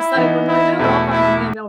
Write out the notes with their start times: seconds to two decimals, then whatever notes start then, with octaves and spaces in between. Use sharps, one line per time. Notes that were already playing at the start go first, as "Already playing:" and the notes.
Already playing: E4
0.15 E3 B3 D#4
0.48 E4
0.79 E2 B2 A3 E4
1.12 E4